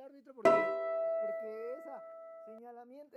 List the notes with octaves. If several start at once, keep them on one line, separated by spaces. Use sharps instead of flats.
G4 E5 B5